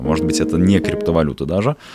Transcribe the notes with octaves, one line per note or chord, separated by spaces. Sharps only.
G#2 A#3
G#3